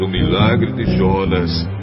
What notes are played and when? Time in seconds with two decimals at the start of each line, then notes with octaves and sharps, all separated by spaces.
0.17 B1 F#2 D#3
0.39 G2 A#2 E3 F3
0.65 C3
0.86 B1 D#3 F3 F#3
1.26 E2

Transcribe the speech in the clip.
o milagre de Jonas